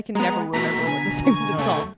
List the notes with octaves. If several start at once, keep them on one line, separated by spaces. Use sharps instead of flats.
G#3 B3 A#5
B2 A3 A#3 A#5 B6
D3 G#5
C#6
D2 A3 G#5